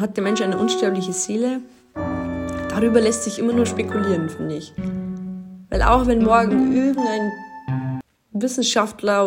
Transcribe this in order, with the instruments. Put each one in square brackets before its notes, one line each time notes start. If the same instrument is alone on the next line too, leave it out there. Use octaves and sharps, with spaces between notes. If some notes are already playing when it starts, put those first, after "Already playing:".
[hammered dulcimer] F#4
[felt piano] B1 F2 [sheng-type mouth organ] D5
[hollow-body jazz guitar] F#2 [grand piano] G#3
[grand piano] A#4 E6 A6
A4
[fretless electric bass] F#3
[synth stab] G#1
G3
C4
A5
C3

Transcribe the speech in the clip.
hat der Mensch eine unsterbliche Seele? darüber lässt sich immer nur spekulieren, finde ich. Weil auch wenn morgen irgendein Wissenschaftler